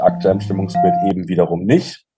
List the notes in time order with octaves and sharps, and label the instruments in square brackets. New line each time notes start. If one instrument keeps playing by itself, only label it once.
[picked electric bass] F3
G#2
F3
[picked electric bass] F3 [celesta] F5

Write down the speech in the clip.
aktuellem Stimmungsbild eben wiederum nicht.